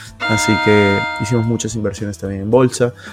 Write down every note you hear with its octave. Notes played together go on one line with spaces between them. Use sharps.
D#4 F5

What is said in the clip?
Así que hicimos muchas inversiones también en bolsa.